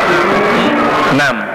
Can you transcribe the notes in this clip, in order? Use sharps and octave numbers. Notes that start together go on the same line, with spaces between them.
F3
G3
G#3
A#3
D4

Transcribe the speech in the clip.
Enam.